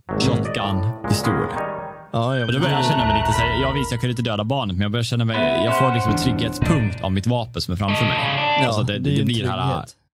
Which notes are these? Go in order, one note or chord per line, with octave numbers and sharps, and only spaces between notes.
G#1 F#3
D5 D#5
A2
C#2 A#2 G#3
D#3 G#3 A#3 B3 C#4
D#3 G3 D#4 C#5 G#5
G6
D3 A3 B3 C4 A#5 F#6
A1 D#2 A#2
A#4 B5
B3 E4
C#4 C5 F#5
G1 E2 D4
A2 D4 D#4
A3 D#5
G2 C#3
D4